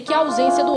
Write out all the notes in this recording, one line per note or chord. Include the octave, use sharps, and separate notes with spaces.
C#3 D4
E3 F4
C#3 C#4